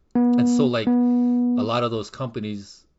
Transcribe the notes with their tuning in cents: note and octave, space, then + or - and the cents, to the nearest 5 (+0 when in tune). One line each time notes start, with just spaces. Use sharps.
B3 -30
B3 -20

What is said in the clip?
and so like a lot of those companies,